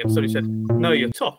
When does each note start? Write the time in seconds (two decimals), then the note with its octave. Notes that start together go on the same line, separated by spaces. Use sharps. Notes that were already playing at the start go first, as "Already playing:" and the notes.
0.05 A2
0.70 A#2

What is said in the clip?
and somebody said, "No, you're top,"